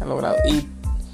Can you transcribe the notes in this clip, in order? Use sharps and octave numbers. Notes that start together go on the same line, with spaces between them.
D#5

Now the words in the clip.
y,